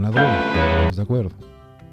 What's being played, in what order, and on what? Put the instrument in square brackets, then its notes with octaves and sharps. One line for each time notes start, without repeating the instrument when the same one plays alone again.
[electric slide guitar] A3 C#4 F4 [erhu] B4 [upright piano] F5 G6
[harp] E2 [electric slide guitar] G3 G#4 C#5